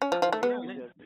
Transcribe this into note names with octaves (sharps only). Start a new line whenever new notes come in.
C#4
F3
F3
A3
B3